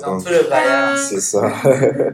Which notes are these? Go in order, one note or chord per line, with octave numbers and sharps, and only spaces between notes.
D#4
C#4